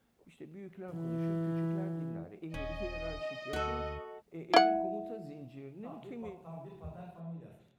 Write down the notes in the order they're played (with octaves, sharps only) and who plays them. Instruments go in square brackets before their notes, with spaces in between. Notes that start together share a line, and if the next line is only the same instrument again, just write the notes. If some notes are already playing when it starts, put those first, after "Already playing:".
[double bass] E3
[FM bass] D#1 [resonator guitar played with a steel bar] C#4 [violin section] D#5
[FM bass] D2 [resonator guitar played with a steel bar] F#4 A4
[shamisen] E4 F#5